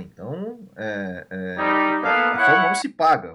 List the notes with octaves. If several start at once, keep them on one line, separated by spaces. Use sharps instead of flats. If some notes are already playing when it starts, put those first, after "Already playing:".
G3 D#4
A#3 B3 A4 F5
E4 C#5 F#5